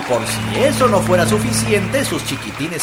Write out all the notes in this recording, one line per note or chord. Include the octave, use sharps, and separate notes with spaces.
A1 D2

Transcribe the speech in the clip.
por si eso no fuera suficiente, sus chiquitines